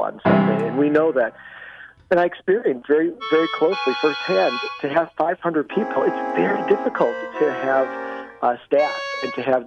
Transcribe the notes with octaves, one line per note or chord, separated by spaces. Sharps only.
G2 C3 E3
A4 C#6
B4 G#5 C#6 F6
A#3 C4 C#4 E4 G#4
A#3 C5 B5
E4 F#4 C5 E5
A#3 C#4 G4 A#4 C5 D5
C#5